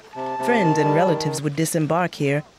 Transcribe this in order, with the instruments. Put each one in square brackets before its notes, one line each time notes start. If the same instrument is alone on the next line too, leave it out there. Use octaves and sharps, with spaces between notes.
[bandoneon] C3 [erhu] A5
[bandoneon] C3
D#3
G3
D#3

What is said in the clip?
Friends and relatives would disembark here,